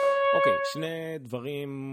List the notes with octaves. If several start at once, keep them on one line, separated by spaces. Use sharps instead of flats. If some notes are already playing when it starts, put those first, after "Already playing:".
Already playing: C#5